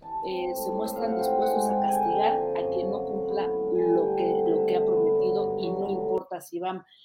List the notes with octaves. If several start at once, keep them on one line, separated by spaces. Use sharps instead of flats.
E3 A5
C4
A3
A2
E5
F3 F5
F#5
C4 G5
G#3 F#5
G#2 G5
D3 G#5
G5
A#3 G#5
F3
F#2
F#3
A2
B3
A2
G3 G#5
D3 G5 G#5
C4 F#5
D3 E5
D3
B3
F#3
G2
F#3
A2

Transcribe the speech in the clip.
eh, se muestran dispuestos a castigar a quien no cumpla lo que, lo que ha prometido y no importa si van